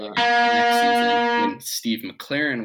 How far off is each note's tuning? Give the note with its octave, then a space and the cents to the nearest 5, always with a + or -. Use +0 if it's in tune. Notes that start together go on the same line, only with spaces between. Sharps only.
A#3 +30